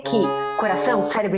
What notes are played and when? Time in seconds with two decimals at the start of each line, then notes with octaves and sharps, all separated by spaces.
0.04 C#3
0.23 G#4
0.71 D3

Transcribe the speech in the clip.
que coração, cérebro